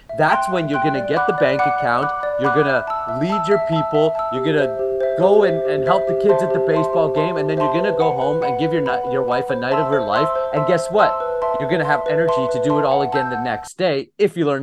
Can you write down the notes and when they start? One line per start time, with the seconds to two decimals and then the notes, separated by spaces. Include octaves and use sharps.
0.09 E5
0.31 G5 C6 F#6
0.52 E5
0.74 G5 C6 F#6
0.95 D5
1.17 F#5 B5 D6 F#6
1.38 D5
1.59 F#5 B5 D6 F#6
1.80 D5
2.02 F#5 B5 D6 F#6
2.23 D5
2.44 F#5 B5 D6 F#6
2.66 E5
2.87 A5 E6
3.09 E5
3.30 A5 E6
3.51 E5
3.73 A5 E6
3.95 E5
4.15 A5 E6
4.36 G4
4.59 C5 E5
4.79 G4
5.00 C5 E5
5.23 G4
5.43 C5 E5
5.65 G4
5.86 C5 E5
6.07 G4
6.29 C5 E5 A5 C6
6.50 G4
6.72 C5 E5 A5 C6
6.93 G4
7.14 C5 E5 A5 C6
7.36 G4
7.57 C5 E5 A5 C6
7.79 B4
8.00 F#5 B5
8.22 B4
8.42 F#5 B5
8.64 B4
8.86 F#5 B5
9.07 B4
9.28 F#5 B5
9.50 C5
9.71 E5 A5 C6 E6
9.93 C5
10.14 E5 A5 C6 E6
10.35 C5
10.56 E5 A5 C6 E6
10.78 C5
10.99 E5 A5 C6 E6
11.20 B4
11.42 E5 A5 C6
11.63 B4
11.85 E5 A5 C6
12.06 B4
12.28 E5 A5 C6
12.49 B4
12.70 E5 A5 C6
12.91 F#5
13.13 A5 E6 G6
13.34 F#5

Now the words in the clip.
That's when you're gonna get the bank account, you're gonna lead your people, you're gonna go and, and help the kids at the baseball game, and then you're gonna go home and give your your wife a night of her life. And guess what? You're gonna have energy to do it all again the next day if you learn